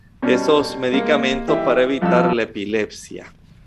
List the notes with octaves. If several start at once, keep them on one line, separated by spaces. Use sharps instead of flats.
B2 G3 C#4 D4
G#3 A#3
E3 G4 D#5 E5
A#1 F2 A5 E6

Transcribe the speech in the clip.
esos medicamentos para evitar la epilepsia.